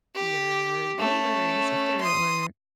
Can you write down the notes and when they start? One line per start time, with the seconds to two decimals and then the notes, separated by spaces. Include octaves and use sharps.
0.15 G4
0.98 A3 C#4
2.00 C6 D#6